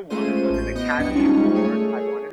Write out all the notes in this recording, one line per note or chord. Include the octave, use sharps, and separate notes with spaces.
G#3 A3 C#4 F4 C5 D#7
A1 G6
B3 D#5 G5 A#6
C2 F#2 B3 D4 C#7
G3 G#3 C#4 D#4 F4 C#6
A3 G#4 C#5